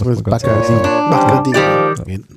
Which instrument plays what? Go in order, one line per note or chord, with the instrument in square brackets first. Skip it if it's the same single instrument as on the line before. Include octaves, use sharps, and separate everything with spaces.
[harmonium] A#2 C#5
[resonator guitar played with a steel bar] D4
[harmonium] G3 C#4 C5
[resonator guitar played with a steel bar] D#3 G4 D5 [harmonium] F3